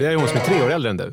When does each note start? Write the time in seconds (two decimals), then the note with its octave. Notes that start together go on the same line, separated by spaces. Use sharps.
0.18 D#3 A#4
0.27 D#4
0.36 G#3 E4
0.40 B3 F#4
0.52 D#3 G#4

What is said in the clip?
det här är hon som är tre år äldre än du.